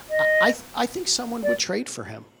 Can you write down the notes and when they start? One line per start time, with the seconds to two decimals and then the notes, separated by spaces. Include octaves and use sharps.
0.10 D#5
1.43 D5